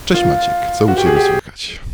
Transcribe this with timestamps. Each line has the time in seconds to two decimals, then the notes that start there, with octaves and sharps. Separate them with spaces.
0.14 F4
0.88 F#4
0.97 G4
1.06 G#4
1.16 G4